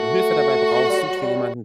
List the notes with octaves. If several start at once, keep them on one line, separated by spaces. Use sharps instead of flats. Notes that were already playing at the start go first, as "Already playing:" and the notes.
Already playing: A3 F#4
G3
F#3
F#3
G3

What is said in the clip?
du Hilfe dabei brauchst, such dir jemanden,